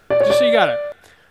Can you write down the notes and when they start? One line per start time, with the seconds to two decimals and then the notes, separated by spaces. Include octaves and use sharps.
0.10 D5
0.21 C#5
0.30 D5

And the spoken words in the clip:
just so you got it.